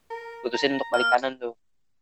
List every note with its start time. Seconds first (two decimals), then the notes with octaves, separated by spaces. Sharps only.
0.10 A#4
0.54 A#5
0.94 A#3 F6